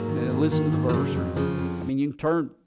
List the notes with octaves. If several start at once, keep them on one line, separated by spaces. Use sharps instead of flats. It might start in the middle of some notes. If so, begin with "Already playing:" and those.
Already playing: G#2 F#3 A#3
D#3
G#2
D#3
G#2
F3
C#3 F#3
F2
C#3 F3
F2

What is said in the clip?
Now, listen to the verse, or I mean, you can turn